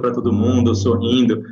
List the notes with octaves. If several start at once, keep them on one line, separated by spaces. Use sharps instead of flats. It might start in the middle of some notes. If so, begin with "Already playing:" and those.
G2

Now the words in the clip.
para todo mundo, sorrindo.